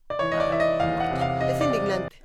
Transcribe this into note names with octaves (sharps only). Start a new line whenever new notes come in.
D5
E3 C#5
D#5
D5
E3 E5
D#5
E2 F5
F#5
C3
F5
C3 D#5
D5
C3